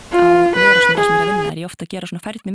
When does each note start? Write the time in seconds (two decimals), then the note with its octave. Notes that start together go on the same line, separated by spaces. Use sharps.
0.11 F4
0.56 B4
0.98 G#4